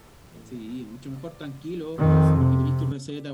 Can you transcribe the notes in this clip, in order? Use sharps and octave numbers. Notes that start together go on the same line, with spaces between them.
F2 D#3
C3